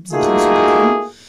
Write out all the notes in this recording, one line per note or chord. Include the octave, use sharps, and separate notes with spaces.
A3 A#3 D#4 F4 F#4 G#4